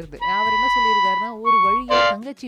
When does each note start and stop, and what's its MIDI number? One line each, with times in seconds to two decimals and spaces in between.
0.22 1.33 83
1.46 1.77 85
1.90 2.09 74
1.90 2.09 77
1.90 2.09 84